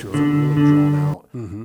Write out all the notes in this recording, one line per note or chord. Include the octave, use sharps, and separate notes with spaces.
D3
D3